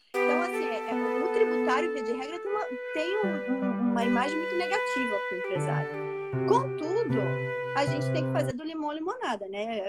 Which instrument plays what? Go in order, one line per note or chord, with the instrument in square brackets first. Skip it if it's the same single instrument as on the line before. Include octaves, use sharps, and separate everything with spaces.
[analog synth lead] B3 [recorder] G4
[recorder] A4
[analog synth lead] B3
[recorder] B4
[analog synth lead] G3
G3
[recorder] B4
G4
[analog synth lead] D3 [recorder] A4
[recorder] G4
[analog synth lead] C3 [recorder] F#4
[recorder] G4
A4
[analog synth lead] C3 [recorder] B4
[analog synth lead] C3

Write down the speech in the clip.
Então, assim, é, é, o tributário, via de regra, tem uma, tem um, um, uma imagem muito negativa para o empresário. Contudo, a gente tem que fazer do limão limonada, né?